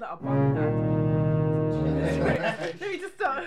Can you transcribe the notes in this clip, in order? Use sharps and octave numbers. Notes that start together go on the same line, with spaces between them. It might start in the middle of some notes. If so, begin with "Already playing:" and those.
C2 A#2 C#3
D#3
D#2 C#3